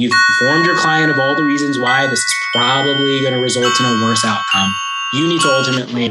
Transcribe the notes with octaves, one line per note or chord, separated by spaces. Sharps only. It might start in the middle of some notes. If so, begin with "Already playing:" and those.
C#6 F#6 A#6
C#6 F#6 B6
C#7
G7
C#6 E6 G6 F#7
F7
C#6 F6 F#7